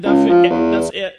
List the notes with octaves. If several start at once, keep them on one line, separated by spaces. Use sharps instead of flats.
C#2
F3
E2